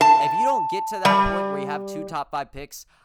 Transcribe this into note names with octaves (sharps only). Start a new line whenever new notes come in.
A5
G3